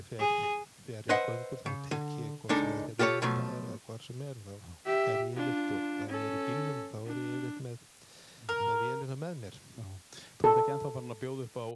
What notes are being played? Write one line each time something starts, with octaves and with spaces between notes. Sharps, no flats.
G#4
B4 C5 D#5 E5 F#5
C#3
D3
C#2 G#3 D4 D#4 A4
F4 G4 A4 A#4 C#5
B2 F3 F#3 A3
G4 E5
D4 F4
C#4 A4
D4
A#4
A4